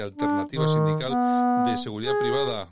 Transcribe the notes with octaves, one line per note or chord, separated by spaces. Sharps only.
D4
D#3
B3
G#4